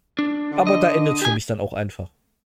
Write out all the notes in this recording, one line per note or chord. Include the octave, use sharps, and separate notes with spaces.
D4
D3
D#5
G4 G#5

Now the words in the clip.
aber da endet es für mich dann auch einfach.